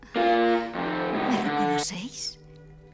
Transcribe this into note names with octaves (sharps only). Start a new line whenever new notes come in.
A#3 F4
F2 C3
C#2 A2
D3